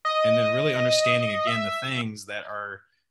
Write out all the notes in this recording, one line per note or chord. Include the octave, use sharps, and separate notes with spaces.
D#5
E5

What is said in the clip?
And then really understanding again the things that are